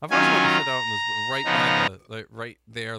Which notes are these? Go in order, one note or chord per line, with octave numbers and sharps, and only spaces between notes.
D#3 F#3 C#4 F4 G#5
A#5
C#3 F3 B3 D#4